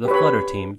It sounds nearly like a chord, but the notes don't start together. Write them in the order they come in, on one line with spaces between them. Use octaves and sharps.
G4 B4 C#5 B5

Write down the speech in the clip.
the Flutter team